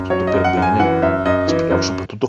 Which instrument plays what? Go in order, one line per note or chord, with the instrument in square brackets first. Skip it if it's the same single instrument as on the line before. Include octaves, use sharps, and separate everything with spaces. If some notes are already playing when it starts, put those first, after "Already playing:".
Already playing: [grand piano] F#2
F#3 C#5
D#5
F#2
F#5
F#2
G#5
E3 F#5
F#2 E5
F#2 D#5
E3
F#2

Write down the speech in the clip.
tutto per bene, gli spiegavo soprattutto